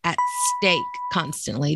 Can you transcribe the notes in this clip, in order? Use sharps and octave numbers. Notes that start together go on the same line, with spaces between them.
B5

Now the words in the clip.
at stake constantly,